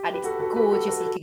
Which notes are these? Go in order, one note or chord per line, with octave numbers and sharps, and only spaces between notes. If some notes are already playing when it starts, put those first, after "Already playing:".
Already playing: G4
B4
F#4 A4
F#4 A4
G4 B4
F#4 A4
F#4 A4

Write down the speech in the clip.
and it's gorgeous. You can